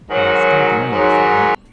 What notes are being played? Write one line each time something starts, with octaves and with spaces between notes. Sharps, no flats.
G#2 D#3 F#3
G#2 D#3 F#3